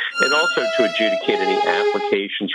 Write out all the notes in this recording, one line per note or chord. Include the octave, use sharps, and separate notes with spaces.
F6
E5
G#4